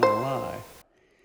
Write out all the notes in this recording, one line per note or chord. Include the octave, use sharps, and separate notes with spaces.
C5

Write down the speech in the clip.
a lie.